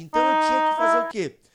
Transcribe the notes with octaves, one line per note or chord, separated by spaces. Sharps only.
D#4
E4